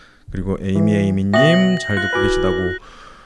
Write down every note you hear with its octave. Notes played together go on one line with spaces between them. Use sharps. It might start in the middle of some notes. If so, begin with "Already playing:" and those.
E3
B2 F#4 E5 G5 D#6 A#6 F#7
F4 F#6 C#7
E4 F#4 B4 G#5 D6 F6